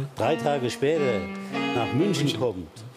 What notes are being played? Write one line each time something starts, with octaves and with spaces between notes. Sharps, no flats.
A#3
G3
C#3 A#3 G#4
E3 E4